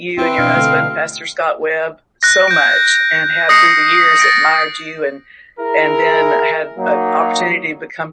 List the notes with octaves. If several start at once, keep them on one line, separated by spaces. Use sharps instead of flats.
C4 E4 B4
B2 D4 D#5 F5
D3 A3
F#6 A#6
G6 D7
D#6 A#6 C7 C#7
A6 A#6 D7
E4 G#4 A#4
F#3 A#3 D#4